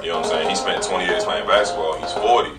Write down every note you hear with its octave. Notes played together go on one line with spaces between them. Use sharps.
A#3
G#3
A#3
C4
G#3
G#3
F3
F3
G#3